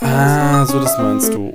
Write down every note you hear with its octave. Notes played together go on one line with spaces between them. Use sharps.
A#3
G4
C#4
D#6
C#4
E5
C4
A3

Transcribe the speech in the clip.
Draus. Ah, so das meinst du.